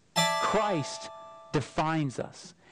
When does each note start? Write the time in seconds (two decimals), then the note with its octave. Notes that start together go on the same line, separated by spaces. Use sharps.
0.16 D5 E5 G#5 A5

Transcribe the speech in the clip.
Christ defines us,